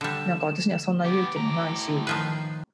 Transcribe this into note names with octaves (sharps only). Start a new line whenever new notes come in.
D3 G3 E7
B3 G4 D6
A2 A#5
D#3 F3 B4 C7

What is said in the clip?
なんか私にはそんな勇気もないし